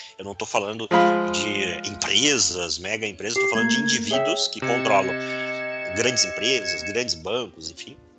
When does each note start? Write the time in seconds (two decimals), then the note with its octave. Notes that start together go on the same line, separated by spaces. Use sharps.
0.91 F3 G#3 F4 B5
3.36 G4 C7
3.55 A3 A#3 G#6
4.11 G#4 C#5 E5 G5
4.62 C3 D#5 G#6 C#7 E7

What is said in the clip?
eu não estou falando de empresas, mega empresas, estou falando de indivíduos que controlam grandes empresas, grandes bancos, enfim,